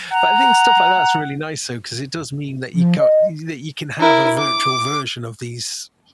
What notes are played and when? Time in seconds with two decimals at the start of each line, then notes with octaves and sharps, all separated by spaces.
0.11 F#5 A#5
2.74 F3
2.98 D#5
4.00 E4 A#4
4.38 D6